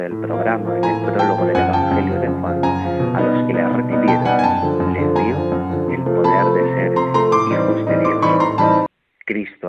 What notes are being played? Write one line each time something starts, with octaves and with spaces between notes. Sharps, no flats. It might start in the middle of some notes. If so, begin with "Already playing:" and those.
A2
F3 A#3
A2
F3 A#3
A2 G#5 A#5
F3 A#3
A2 G5 A5
F3 A#3
F#2 F#5 G#5
C#3 F3 G5 A5
F#2
C#3 F3
F#2
C#3 F3
F#2 G#5 A#5
C#3 F3
B2
G3 B3 D#4
B2
G3 B3 D#4
B2
G3 B3 D#4
B2 G5 A5
G3 B3 D#4 F#5 G#5
G#5
F#2 G5 A5
D3 F3
F#2
D3 F3
F#2 G#5 A#5
D3 F3
F#2
D3 F3
C3
F3 A3
C3 A5 B5
F3 A3
C3
F3 A3
C3 A#5 C6
F3 A3 A#5 C6
A2 C6 D6
E3 G3 C4 D#4
A2
E3 G3 C4 D#4
A2 C6 D6
E3 G3 C4 D#4 B5 C#6
A2 A#5 C6
E3 G3 C4 D#4 A5 B5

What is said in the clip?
del programa, en el prólogo del Evangelio de Juan, a los que le recibieron, les dio el poder de ser hijos de Dios. Cristo